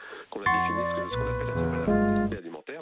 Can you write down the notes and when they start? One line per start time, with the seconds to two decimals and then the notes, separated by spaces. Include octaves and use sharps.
0.46 F2 F#5 C6 C#6 A6
0.75 D5
1.10 B1 A#2 B4
1.51 E2 C#3
1.88 F#1 G2 G#3 F4